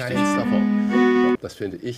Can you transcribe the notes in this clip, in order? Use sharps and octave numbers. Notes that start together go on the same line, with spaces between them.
G3 D4
G#3 B3
B3 F#4